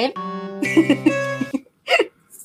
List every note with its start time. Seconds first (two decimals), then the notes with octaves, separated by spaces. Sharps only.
0.16 F#3 G3 C#6
0.65 C3 B6 C#7 D7
1.08 C#5 E7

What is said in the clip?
él.